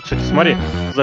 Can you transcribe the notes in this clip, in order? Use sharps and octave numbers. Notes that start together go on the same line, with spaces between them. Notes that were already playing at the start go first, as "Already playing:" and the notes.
B1
F#3
D#2
F2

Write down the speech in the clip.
Кстати, смотри, за